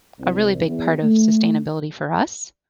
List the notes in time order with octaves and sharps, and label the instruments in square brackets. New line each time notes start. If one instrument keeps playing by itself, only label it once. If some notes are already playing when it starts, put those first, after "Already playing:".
[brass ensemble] C2
E2
A3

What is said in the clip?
a really big part of sustainability for us